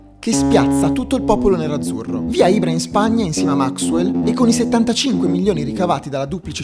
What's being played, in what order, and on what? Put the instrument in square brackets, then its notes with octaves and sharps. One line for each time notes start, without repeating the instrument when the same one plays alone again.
[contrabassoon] C#3
C3
C#3
B2
A#2
E2
E2
F2
F2
E2
E2
F2
F#2
F2
E2
F2
F2
E2
E2
F2
F#2
A#2
A2
G#2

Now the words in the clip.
che spiazza tutto il popolo nerazzurro. Via Ibra in Spagna insieme a Maxwell e con i 75 milioni ricavati dalla duplice